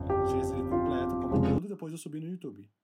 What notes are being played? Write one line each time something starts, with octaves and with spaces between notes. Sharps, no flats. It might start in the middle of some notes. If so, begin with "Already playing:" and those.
Already playing: G1 F2 C#3
G4
F4
F1 F2 C#3 F3 G#3